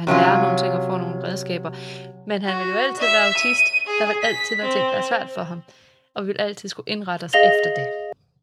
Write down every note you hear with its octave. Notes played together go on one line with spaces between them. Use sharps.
C3 F#3 C#4 F4
F#4
E5
D#7
G#4
B6
C4
G#4 D#5 F5 A#6 F7 G7